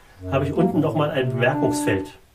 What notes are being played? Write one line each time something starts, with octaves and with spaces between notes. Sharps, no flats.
F#2
A#3
A2
C3
D4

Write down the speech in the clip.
habe ich unten nochmal ein Bemerkungsfeld.